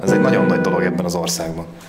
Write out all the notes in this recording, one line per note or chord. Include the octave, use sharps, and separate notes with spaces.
D#3 F#3 G3 B3 A#4 B4